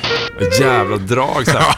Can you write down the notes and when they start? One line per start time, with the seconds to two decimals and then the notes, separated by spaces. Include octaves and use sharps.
0.10 A#4
0.41 B4
0.51 C5
0.60 G4
0.70 F#4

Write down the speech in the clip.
Jävla drag så här.